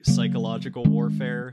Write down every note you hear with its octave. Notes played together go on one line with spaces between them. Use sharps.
C#3 F#3 A#3
D#3 G#3 C#4